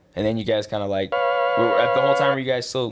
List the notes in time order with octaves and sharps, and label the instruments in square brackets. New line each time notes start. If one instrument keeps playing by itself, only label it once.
[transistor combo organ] B4 C#5 F5